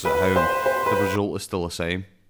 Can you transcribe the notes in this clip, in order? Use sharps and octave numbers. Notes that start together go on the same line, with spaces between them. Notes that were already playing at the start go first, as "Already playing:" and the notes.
B4
C5
C5
B4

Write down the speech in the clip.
is at home, the result is still the same.